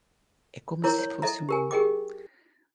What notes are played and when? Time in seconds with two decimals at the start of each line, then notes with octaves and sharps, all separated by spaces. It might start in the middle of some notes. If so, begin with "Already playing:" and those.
0.84 E4 A#4 C#5 A#5 D6
0.99 C#5
1.22 A4 D#5 E5 A#5
1.49 G4 A#4 G#5
1.71 G4 G#4 A#4 D#5 G5 D6